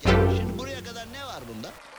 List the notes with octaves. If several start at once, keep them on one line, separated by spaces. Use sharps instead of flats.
G#1 F#2 F4 G4 A4 B4